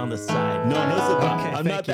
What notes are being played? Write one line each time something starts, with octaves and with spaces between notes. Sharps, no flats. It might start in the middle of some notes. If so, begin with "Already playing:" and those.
Already playing: G#2
E3 A3
G#2 C#4
B3
E3 B3